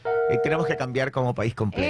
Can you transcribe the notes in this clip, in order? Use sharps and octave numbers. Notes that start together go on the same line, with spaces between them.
A#4 E5 F#5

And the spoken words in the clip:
eh, tenemos que cambiar como país completo.